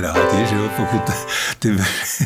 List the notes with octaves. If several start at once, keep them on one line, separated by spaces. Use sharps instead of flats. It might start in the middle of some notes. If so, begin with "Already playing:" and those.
C4 G4 A4 B4 C5 D5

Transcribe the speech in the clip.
rádi, že jo, pokud ty,